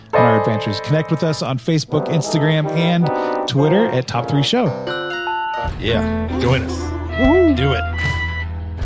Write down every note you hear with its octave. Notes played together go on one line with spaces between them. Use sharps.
A4 C5 D5 D#5 G#5 B5
B2 F#3 G3 A3 B3 C4
E3 G#3 D#4 G4 A4
D#3 F3 G3
B3 C4 D4 D#4 F#4 G4
C3 F3 F#4 A#4 C5
A1 F2 A#2 C#3 C#4
G2 C3
D3 C4 F4 E6 F#6 F#7
F5 A#5 F#6 F7
A5
A#2 D#5
A3
C4
D4
E5
F5
B5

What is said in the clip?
on our adventures. Connect with us on Facebook, Instagram, and Twitter at Top 3 Show. Yeah, join us. Do it.